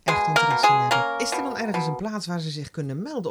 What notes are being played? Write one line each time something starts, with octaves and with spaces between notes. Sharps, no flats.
B2 G#3 G#4
A#3 A#4
B2
G#3 G#4
A#3 C#4 A#4
B2
B2